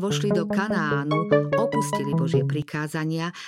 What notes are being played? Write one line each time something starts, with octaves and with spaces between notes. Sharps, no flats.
D3
G#3
G#3
G#3
D3
G#3 C#6
D3 D5
D3 C#5
D3 B5
G#3 B5
E3
C#3